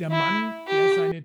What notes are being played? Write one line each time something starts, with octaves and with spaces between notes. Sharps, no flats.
E4
G4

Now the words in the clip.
der Mann, der seine